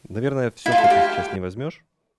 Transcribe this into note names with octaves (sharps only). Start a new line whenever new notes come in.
E4
F4
A4
F5
G4